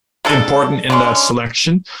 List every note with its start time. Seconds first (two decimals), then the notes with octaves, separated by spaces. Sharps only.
0.25 G#3 D4 A4
0.90 D3 G#3 C#4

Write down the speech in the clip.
important in that selection,